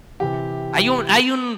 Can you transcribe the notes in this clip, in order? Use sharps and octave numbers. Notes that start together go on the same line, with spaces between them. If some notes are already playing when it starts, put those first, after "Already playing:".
C3 E3 G4